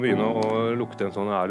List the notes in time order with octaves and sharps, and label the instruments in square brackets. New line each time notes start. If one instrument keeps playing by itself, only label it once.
[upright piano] A2 E3 B3 D4 F#4